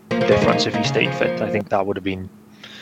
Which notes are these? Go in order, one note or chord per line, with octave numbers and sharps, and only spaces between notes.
F3 A#3
F3 A#3
G#3 C#4
A#3 D#4
F4
A#3 D#4
A#3 D#4
C#3
D#3
C#3 F3
F3 A#3